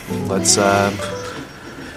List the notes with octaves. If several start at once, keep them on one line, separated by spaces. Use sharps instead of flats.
G#2 F#3 B3 A4
G#4
F#4
E4
F#4
E4
F#4
D5
B4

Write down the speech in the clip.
let's. Uh,